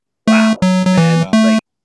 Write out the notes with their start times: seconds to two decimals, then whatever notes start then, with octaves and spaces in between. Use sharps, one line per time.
0.28 A3
0.62 F#3
0.87 F#3
0.98 E3
1.33 A3